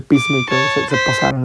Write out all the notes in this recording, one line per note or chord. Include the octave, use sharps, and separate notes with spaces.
D6
C#5 A5
C5 B6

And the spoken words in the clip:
Peacemaker, se, se, pasaron,